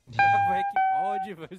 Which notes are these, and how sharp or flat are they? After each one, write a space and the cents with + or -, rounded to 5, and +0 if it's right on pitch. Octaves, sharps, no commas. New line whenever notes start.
G5 +35
G5 -45